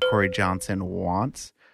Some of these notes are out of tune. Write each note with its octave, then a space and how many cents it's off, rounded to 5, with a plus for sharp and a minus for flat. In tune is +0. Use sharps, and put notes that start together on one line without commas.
B4 +45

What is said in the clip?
Corey Johnson wants